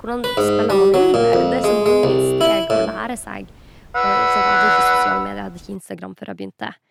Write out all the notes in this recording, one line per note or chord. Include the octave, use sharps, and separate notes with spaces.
B4
G#2
G3
F#3
A#2
F2
G#3
G#3
C2
E4
A2
B4 F#5 E6